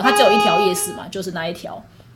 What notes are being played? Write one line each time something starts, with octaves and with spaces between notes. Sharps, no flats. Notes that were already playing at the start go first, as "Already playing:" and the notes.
G#4